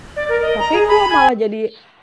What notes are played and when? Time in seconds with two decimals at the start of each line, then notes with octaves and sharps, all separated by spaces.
0.16 D5
0.29 A#4
0.42 D#5
0.59 A#5
0.73 G#4
0.88 B5
1.10 G#5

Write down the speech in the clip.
tapi kok malah jadi